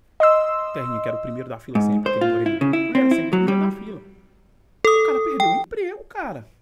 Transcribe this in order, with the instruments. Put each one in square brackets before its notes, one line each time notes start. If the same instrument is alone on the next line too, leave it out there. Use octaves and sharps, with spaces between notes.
[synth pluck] D#5 C6 E6
[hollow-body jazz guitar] G#2
C5
F4
E4
C#3
E4
C4
E4
F#3
G3
[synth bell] A4 D#6
G5